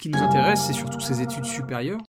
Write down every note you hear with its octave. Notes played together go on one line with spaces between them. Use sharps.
F#1 G3 A#3 G#5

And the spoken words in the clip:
qui nous intéresse, c'est surtout ses études supérieures.